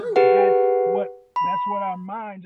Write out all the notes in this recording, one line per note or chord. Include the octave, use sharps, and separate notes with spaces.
G4 G#4 B4 F#5
B5